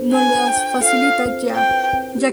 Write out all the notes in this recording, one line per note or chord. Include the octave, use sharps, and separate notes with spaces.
G#5
G5
F5
G5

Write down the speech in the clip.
nos las facilita ya, ya